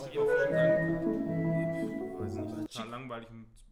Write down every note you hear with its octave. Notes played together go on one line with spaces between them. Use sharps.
A4
B4
C#5
E3 D#5
E3
E4
A3
E3 E5
E3
E4
A3
F#4
A2
D#4